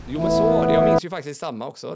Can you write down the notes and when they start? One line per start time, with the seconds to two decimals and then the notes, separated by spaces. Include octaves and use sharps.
0.17 A2 E3 B3 E4
0.65 E4